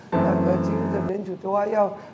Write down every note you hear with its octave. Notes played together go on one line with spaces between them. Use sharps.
F#2 E3 A3 C4 A5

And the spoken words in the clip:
那个基督的门徒的话，要